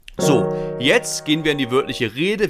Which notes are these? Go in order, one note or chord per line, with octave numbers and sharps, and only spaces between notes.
D#3 F#3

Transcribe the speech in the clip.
So, jetzt gehen wir in die wörtliche Rede.